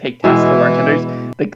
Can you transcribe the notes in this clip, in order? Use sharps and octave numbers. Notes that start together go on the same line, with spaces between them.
B2 E3 G#3 E4